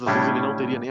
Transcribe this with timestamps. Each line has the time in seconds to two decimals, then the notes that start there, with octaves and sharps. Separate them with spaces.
0.07 A2 C#3 G3 C#4 D4 E4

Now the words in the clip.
das vezes ele não teria nem